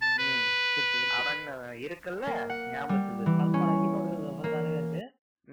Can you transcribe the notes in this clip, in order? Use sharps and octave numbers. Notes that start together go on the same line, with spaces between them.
A5
B4
A#3
F#5
G3
E3
C#4
A#3